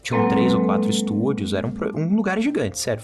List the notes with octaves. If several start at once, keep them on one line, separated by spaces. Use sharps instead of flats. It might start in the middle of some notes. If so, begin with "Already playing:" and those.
F#3 G#3 A#3 C4 A4 B4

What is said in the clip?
Tinham três ou quatro estúdios. Era um, um lugar gigante, sério.